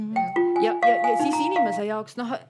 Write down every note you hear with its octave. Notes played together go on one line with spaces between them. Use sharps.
G5
F4
G#5
F5
G#5
D#4
A#5
F5